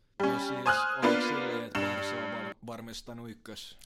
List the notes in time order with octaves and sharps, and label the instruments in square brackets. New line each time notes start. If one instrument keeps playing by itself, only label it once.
[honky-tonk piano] G3 C#4
C5 G#5 D#6 F6 F#6
A#3 B3 D4 F4 B4
G2 E7